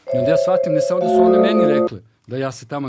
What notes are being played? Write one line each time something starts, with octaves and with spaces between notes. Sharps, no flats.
C5 C#5 E5
A3 F#4 E5 F5
A3 F4 A4 C5 D5 D#6